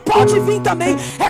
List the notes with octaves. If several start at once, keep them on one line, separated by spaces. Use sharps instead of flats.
B2 G#3 G#4
C#4 C#5